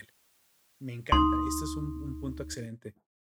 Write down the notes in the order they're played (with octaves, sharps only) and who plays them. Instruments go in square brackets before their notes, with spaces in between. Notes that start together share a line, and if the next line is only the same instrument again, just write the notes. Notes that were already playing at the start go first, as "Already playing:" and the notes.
[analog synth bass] D2 [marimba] D#4 [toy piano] C6